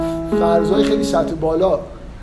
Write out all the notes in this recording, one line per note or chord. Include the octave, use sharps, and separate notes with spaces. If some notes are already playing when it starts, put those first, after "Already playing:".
Already playing: E3 E4
G#3
C#4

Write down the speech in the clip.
فرضای خیلی سطح بالا